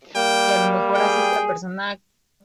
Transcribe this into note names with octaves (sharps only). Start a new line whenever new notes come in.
G3 A#3 G5
G#4 G5